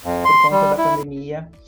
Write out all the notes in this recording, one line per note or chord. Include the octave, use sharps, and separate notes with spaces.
F2
C6
G3
E4